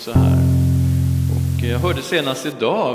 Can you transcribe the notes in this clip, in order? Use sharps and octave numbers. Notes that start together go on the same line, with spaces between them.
F2 C3